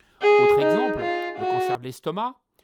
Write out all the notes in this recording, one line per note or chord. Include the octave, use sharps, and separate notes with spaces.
G#4
D#4
F4
F#4